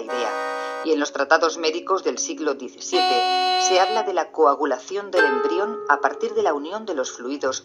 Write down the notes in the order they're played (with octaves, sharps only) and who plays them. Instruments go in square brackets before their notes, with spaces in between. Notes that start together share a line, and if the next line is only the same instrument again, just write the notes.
[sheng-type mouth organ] B4 D#5 G5 A#5 C#6
[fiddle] F#4
[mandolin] G#4 A4 A5 G6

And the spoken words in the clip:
idea, y en los tratados médicos del siglo XVII se habla de la coagulación del embrión a partir de la unión de los fluidos